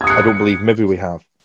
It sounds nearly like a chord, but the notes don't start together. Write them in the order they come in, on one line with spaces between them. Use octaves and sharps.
G#6 D#6 C#7 F#6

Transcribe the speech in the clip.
I don't believe. Maybe we have.